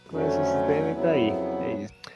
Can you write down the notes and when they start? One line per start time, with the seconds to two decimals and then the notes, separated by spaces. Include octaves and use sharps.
0.10 F2 D3 F#3 A3 C#4
0.92 F2 C#3 F#3 B3 E4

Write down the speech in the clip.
Conhece o sistema e tá aí. É isso.